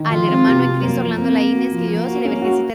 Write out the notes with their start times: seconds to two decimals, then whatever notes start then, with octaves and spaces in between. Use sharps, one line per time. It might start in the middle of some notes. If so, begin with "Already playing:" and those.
Already playing: D#3
0.10 F3 F4
0.29 C4
0.47 C3
0.64 C3
0.82 F#2 A#3
0.99 F3
1.18 A#3 C4
1.35 C4
1.53 F#4
1.72 F3
1.88 F3 A#3
2.07 F#4
2.25 C#4
2.42 F#4